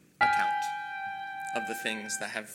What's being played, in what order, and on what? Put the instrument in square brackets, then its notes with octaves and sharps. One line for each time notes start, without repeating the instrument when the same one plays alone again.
[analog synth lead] G5 [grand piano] G#5 F6 B6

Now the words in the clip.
account of the things that have